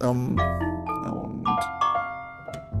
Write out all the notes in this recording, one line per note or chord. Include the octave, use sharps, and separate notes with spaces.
F#4 G#4 D5 E5 F5
D#4 E4
A4 G#5 A5
F#5 A5 B5 D6
G4 D#5 A#5 C#6 D6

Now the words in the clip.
Ähm, und